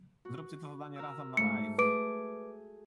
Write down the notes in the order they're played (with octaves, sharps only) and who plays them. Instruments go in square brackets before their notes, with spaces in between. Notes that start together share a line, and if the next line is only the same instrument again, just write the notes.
[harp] F#4
A#4 E6
[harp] G#2 A3 [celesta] C#7
[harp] A3 G#4 [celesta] B4 D6 D7